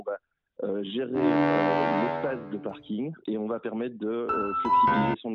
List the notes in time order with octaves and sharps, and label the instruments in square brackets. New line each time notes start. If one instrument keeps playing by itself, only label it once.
[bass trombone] E2 [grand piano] D3
[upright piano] E6
B5
C#2